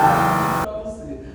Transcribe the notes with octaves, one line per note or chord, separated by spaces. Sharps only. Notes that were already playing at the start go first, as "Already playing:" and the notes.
Already playing: F#1 E2 G5 A5